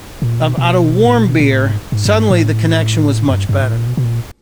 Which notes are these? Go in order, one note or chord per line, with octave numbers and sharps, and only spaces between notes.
A#2
B2
B2
A2
A#2
B2
A#2
A2
G#2
G#2
G2
G#2
A2
F#2
G2
G2
A2
A#2
B2
B2
A#2